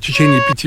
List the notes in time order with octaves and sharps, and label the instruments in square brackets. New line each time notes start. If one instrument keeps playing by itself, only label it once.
[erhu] C#5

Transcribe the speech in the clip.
течение пяти